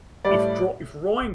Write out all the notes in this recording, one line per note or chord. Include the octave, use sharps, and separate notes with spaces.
A2 G3 D5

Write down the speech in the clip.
if if Ryan